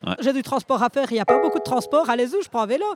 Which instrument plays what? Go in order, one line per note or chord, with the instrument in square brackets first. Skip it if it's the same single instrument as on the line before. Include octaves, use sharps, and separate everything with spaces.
[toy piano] G#4 A4 B4 E5 F#5 G#5